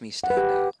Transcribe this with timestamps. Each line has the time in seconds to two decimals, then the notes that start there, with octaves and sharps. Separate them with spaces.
0.24 F#5
0.30 B4
0.37 G4